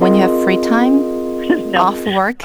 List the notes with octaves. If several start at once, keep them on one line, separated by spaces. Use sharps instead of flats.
C4 F4 G#4 A#4 D#5 C6